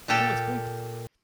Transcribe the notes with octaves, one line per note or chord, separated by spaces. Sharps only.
A#2 G4 A4 G5